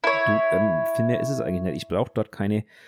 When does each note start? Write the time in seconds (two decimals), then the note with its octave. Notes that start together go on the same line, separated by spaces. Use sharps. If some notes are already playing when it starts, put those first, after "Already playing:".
0.04 E4 C#5